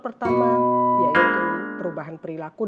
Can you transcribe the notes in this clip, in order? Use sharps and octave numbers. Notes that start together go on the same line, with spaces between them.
B2 F#4 B5
G#3 A#3 D4 F4 C5